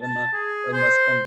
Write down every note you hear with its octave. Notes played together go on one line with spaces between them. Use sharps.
A5
G#4
C5